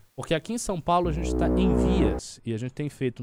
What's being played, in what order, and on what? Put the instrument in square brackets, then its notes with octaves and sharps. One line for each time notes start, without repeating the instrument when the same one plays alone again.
[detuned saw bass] B1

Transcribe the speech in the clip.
Porque aqui em São Paulo a gente está em vias e a gente tem feito